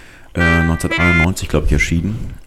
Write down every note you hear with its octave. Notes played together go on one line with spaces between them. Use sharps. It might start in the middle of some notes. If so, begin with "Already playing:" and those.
G4
E4
F4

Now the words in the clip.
äh, 1991 glaube ich erschienen.